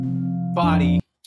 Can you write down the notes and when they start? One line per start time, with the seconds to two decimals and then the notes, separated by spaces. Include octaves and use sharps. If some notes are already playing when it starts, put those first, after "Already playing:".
Already playing: C3 F3 C4 F5
0.63 F2 F3 D4